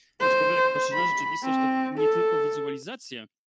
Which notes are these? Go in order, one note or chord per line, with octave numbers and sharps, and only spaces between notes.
C5
B5
C4
A4